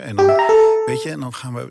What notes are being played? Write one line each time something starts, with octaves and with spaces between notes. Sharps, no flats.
G4
E5
A#5
A4